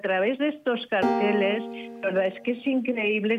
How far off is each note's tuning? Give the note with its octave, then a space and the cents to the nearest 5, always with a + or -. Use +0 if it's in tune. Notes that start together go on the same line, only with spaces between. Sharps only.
A#3 +0 G4 +0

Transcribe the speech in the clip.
través de estos carteles, la verdad es que es increíble,